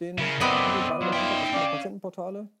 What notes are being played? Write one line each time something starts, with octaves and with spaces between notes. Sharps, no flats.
C#3 E4 A#4
F#2 D3 B3 C4 D5 D#5
F#3 F4
D#4 C#5 E5 G5
C#4 D5 F5